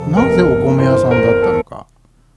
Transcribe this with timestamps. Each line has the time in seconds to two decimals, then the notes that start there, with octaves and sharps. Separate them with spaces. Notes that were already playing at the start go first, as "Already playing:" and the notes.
Already playing: F2 C3 A4
0.16 G1 A#4
0.48 G1
0.79 E3 C5
1.11 E2 A#4
1.42 A4